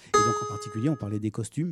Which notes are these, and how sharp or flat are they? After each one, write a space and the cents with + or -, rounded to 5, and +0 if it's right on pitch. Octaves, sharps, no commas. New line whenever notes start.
G#4 +10